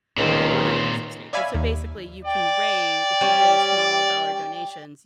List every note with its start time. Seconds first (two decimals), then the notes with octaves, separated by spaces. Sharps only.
0.18 C#2 A#2 D#3 C4
1.33 C#5 D5 E5 F5 G#5 B5
1.54 D#2
2.25 D5 G5
3.21 G3 C#4